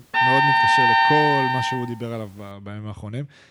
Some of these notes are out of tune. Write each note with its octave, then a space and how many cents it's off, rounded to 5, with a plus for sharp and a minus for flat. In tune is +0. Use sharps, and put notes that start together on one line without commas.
G5 +0 A#5 -40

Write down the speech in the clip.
מאוד מתקשר לכל מה שהוא דיבר עליו בימים האחרונים.